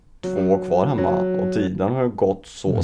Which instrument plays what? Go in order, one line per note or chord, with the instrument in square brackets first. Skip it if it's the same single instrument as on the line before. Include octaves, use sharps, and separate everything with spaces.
[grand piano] F#3
F#3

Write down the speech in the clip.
två kvar hemma. Och tiden har ju gått så mm.